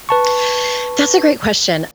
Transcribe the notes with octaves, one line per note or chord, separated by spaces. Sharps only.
B4 A5 C#6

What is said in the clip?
That's a great question.